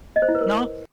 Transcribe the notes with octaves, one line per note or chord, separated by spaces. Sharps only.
D#5
C5
E4
B4
A#4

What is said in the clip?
然后。